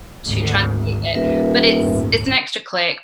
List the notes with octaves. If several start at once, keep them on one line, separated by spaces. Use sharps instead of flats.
G#1 D2
D#1 A#4 B4 E5
G1 D#2 A2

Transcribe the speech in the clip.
to Yeah. translate it, but it's it's an extra click.